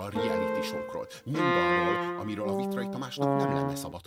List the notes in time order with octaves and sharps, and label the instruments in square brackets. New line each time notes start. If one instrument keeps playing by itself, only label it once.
[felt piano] A3 A#4 [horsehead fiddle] C5
[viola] F3
[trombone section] G3
C#3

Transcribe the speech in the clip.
a reality showkról, mindarról, amiről a Vitrai Tamásnak nem lenne szabad,